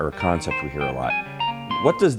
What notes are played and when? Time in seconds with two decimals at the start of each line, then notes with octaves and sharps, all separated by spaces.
0.13 G3
0.20 A#4
0.35 D#3
0.51 C5
0.58 C4
0.80 F2 G5
1.03 G3
1.10 G#5
1.26 C#3
1.40 A#5
1.48 A#3
1.70 A#2 C6